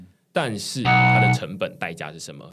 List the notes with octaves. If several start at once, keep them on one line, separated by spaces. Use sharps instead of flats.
B1 F#5